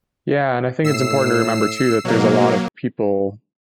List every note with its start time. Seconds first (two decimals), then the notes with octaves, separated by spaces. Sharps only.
0.84 A2 E6 C7
2.05 B2 F#3 A#3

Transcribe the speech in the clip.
Yeah, and I think it's important to remember too that there's a lot of people